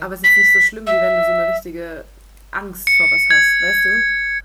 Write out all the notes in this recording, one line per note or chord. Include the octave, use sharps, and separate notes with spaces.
B6
E5
C#7
G#6